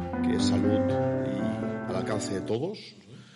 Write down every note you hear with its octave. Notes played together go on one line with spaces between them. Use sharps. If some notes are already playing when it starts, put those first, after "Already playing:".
Already playing: F2
B3
G2
C4
C3
D4
A2
A3
B2
D4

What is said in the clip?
que es salud y al alcance de todos.